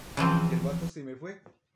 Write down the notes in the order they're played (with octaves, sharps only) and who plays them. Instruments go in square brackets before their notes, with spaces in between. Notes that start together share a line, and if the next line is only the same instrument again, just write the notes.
[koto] C#3 E3 F3 C4